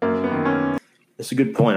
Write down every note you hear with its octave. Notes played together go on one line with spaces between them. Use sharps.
F#2 A#3
B3
D#3
C#4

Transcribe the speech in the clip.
Yeah. That's a good point.